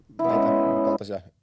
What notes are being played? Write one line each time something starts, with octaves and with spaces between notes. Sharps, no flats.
E4
B3
G#3
C#4